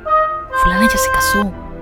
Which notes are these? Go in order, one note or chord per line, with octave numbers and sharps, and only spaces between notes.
D#5
C5
C5
C5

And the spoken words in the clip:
Fulana ya se casó,